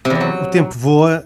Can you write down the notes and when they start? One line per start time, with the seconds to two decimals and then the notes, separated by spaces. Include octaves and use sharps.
0.05 C3
0.10 E2
0.15 C3
0.20 F#3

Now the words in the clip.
o tempo voa.